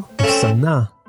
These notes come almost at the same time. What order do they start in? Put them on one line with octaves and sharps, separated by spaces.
C#4 A3 C4